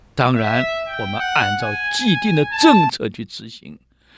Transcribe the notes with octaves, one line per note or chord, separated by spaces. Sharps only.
E5
G5
F#5
G#5
G#5
A5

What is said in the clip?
当然，我们按照既定的政策去执行，